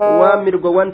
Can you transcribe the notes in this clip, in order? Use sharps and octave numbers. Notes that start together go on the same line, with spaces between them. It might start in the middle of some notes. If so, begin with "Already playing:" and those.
G#3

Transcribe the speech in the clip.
وامر قوان